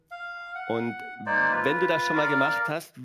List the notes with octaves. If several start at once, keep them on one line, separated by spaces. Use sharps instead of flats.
F5
F#5
A#3 D#4 C5 D5
F4 B4
A#4 D5 F5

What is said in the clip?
Und wenn du das schon mal gemacht hast,